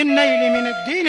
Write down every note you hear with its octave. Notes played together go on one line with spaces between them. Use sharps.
E5
F5